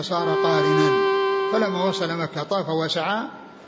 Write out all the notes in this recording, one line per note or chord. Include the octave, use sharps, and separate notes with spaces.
G4 C6